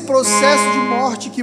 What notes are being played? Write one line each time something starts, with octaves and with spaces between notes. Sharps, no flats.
G#3 C6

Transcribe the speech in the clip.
processo de morte que